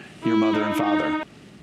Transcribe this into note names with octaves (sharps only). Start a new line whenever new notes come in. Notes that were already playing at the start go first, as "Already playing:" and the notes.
E4
D#4
D#4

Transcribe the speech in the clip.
your mother and father.